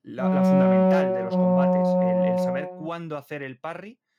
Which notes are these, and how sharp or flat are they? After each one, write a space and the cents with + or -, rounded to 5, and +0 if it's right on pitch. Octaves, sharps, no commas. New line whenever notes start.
F#3 +20
F#3 -30